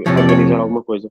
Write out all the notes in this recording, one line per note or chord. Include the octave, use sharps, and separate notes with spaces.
F2 C3 F3 C#5
D5
C#5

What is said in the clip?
organizar alguma coisa.